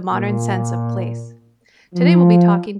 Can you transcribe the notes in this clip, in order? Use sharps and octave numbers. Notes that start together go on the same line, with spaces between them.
A#2
F3